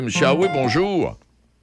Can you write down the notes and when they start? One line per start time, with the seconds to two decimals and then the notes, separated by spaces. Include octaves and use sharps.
0.15 F3
0.42 F5
0.64 F#5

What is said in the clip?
M. Aoué, bonjour.